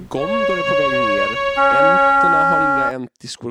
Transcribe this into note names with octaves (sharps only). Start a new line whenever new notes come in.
C#5
C#4